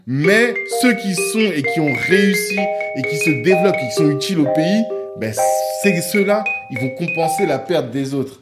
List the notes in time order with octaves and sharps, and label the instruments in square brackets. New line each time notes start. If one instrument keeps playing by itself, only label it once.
[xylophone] G4 C#7
C7
A#4 F5
C#7
G4 D#7
C#7
A#4 F5 C7
C7
C#7
C7
G#4 G#6
C7
D#7
D#5 G5 C#7
C#7
G#4 C#7
D#7
C#7
D#5 G5 D#7
C#7
G4
C5 D#5 G5
G4
C5 D#5 G5
C5 D#7
C#7
G5
D#7
C5 C#7
D#7
G5
C#7